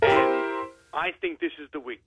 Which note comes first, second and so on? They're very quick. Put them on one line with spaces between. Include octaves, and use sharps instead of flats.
A#4 G4 E4 C5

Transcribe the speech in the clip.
And I think this is the week.